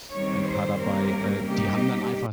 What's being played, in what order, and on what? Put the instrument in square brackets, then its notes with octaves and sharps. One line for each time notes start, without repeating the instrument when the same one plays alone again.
[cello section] D#3 G3 C4 C#5
C5
C3 G3 A#3 C#4 A#4
C3 G3 A#3 D#4 G4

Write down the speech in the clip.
ein paar dabei, äh, die haben dann einfach